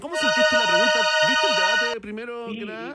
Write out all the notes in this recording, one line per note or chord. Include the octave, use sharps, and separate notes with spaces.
D#5 A#5 F#6